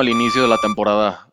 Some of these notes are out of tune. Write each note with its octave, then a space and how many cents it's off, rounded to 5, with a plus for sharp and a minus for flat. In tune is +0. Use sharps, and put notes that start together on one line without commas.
D6 -5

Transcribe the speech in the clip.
al inicio de la temporada